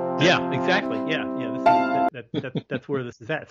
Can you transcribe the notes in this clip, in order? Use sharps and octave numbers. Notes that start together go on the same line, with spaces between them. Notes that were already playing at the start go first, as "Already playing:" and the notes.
Already playing: C3 F3 C4
G3 C4 E4
F5 A5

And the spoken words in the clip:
that, yeah, exactly. Yeah, yeah. This is that, that, that that's where this is at.